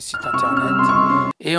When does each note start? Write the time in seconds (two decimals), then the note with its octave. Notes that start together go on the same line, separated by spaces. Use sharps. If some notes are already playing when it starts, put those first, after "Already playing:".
0.14 F6
0.24 E6
0.33 C3 C#6
0.45 C#4 E6
0.57 F6
0.63 G3 E6
0.79 C3 C6
0.89 C#6
0.94 C3 C6
1.09 C#4 C6